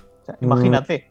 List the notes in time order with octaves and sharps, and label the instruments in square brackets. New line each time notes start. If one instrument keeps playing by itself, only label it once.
[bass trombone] B2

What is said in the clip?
imagínate.